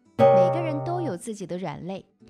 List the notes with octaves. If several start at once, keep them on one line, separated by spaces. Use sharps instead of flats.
C3 A#4 C#5 D#5 G5